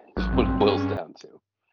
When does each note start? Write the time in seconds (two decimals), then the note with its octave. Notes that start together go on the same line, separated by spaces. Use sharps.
0.17 A1 F#3 F#6
0.32 C#2 G2 B2 C4
0.60 G2 C#4 G#4